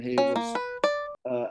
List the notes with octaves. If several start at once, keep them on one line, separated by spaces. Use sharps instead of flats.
C#4
A#3
B4
D5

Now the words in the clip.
here was uh,